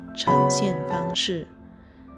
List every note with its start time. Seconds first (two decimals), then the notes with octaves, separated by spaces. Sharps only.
0.27 C#3 F#3 B3 B5
0.90 A5